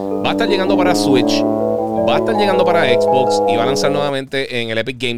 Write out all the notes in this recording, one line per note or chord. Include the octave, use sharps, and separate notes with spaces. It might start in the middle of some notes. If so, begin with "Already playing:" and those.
Already playing: G2
A4
D4
F4
G#2 D4
A4
D4
A2 D5
F#4
B4
A2 G5
D5
F#4
G#2 G#5
B4
E5
B4
G#5
B4
G2 F5
G#4
C5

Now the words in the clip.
Va a estar llegando para Switch, va a estar llegando para Xbox y va a lanzar nuevamente en el Epic Game